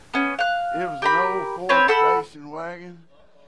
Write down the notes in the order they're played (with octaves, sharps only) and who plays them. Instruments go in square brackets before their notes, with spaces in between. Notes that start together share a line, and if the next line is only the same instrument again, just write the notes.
[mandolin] B3 C#4
F5 F#6
G4 A#4 B5
C4 B4 C#5
A4 F#5 B5 E6